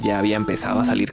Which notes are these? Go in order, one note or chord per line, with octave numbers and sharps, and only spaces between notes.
A5
E4
B3